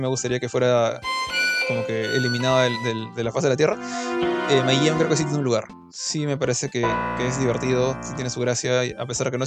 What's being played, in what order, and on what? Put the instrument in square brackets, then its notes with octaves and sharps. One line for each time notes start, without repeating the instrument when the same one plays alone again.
[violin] C6
F#6 D7
C5
F#6
B5
[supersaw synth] B3 F4
[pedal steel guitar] F#3 D#4
[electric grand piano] A#1 [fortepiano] B4